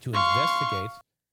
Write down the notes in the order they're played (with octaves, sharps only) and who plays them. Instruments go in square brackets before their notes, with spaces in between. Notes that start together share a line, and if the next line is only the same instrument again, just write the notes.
[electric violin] F5 C#6 [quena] C6